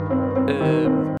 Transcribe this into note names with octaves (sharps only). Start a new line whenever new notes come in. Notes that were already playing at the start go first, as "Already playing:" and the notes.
Already playing: G2 D#3
C4
C4
D#3
C4